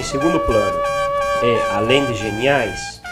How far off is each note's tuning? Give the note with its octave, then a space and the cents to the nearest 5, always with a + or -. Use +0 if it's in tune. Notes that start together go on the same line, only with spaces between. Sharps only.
C#5 +45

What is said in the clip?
segundo plano. E, além de geniais,